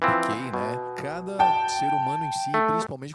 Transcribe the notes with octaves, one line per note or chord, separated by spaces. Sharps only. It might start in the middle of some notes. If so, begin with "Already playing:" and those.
E3 F3 C4
B2
G5 A5
A3